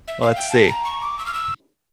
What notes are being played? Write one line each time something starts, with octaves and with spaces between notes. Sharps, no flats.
E5
F5
G5
A5
A5
A#5
C#6
D6
E6
F6
E6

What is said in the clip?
Let's see.